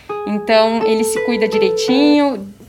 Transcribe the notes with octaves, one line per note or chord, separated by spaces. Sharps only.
G#4
A4
B4
A4
B3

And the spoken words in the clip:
Então, ele se cuida direitinho.